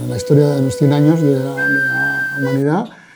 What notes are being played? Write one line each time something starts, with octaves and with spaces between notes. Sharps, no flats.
B4
G6
B4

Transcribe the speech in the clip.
en la historia de los 100 años de la, de la humanidad,